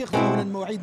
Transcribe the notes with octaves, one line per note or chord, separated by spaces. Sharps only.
B2 G#3 C4 E4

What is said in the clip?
ياخذوا اولا مواعيد